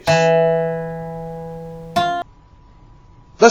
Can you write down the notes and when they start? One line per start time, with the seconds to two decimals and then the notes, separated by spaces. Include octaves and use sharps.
0.07 E3
1.96 F4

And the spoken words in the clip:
is. Dat